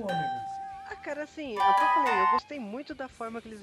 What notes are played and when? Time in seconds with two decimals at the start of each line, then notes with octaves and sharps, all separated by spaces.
0.09 G5
1.56 D5 G5 B5
1.77 D#5 G#5
2.06 F#5 A5 A#5 C6